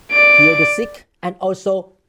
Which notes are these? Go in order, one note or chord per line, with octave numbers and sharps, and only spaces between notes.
D5 D7